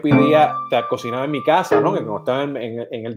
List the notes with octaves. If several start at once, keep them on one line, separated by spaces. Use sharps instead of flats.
C3 A3 C4 D6
D#3 G#4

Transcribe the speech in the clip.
pedía cocinar en mi casa, ¿no? Cuando estaba en, el